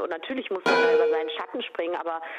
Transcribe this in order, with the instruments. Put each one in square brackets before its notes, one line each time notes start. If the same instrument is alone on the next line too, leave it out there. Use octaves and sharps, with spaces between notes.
[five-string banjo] A#4 B4 G#5